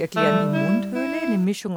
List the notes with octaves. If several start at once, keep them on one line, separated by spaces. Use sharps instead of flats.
G3 A3
E4
E4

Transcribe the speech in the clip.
erklären, die Mundhöhle, eine Mischung